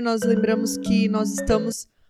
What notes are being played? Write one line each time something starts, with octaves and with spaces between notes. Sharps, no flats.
G3 B4
A4
C#4 B4
G3
C#4
C#5
E3 B4